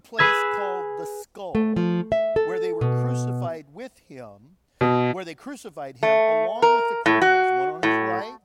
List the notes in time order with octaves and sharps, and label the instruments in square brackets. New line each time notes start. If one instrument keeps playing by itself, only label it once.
[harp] G#4 B4 E6 G#6
[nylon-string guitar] A3
F3
E5
A4
B2
[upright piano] B2
[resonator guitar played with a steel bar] A3
A#4
A2
F#4
A2